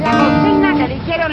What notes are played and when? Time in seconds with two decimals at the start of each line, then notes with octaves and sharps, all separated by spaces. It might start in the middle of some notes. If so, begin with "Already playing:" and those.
0.05 A#3
0.12 D#4
0.19 D4